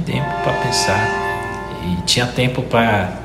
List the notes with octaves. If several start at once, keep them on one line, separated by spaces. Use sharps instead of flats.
G3 F4 A5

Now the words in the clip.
tempo para pensar e tinha tempo para